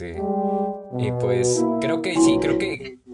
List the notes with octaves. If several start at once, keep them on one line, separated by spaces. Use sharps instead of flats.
G3 G#3 G4
B2
A#3 E4
A#1 B2 F#3 E4 G#5 C6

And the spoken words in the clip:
Y, y pues creo que sí, creo que